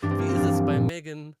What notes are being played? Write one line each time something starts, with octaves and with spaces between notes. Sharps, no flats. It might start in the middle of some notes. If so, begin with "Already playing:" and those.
G2 E3 D4
C4
A#3
C4
G2 F3 D4
A#2